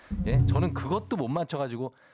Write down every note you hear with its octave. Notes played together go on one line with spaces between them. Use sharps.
G3
F3
B3
B2
F#2